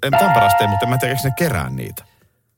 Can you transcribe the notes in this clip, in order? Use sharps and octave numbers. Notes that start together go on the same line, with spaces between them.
F5 A5 A#5